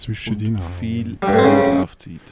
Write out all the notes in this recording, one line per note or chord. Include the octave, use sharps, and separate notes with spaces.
G3
G2
A2
C4
C#3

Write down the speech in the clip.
zwischen Und ihnen viel Vorlaufzeit.